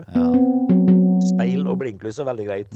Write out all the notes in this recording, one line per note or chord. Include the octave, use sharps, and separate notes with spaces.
B3
C4
F#3
F#3